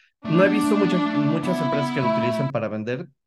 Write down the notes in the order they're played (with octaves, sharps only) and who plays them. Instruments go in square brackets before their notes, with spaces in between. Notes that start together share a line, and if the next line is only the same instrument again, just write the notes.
[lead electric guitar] A3 [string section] D4
[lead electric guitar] B3
A3
B3
A3
G3
A3
[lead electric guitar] B3 [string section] E4
[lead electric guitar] B3
A3
A3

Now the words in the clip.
No he visto muchas muchas empresas que lo utilicen para vender,